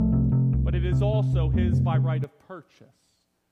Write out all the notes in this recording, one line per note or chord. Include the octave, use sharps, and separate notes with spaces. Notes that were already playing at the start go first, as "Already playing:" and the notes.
Already playing: C2 F3 A3
C3
C3
C2
C2
C3
C3
C2
F2 G3 A#3
C3
C3